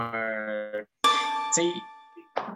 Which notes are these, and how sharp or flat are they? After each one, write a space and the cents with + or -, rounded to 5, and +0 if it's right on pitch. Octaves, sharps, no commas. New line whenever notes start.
A5 +0 D6 +0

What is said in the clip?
Euh, tu sais,